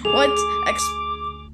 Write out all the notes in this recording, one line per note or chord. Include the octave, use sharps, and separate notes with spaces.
G#4 D6 F7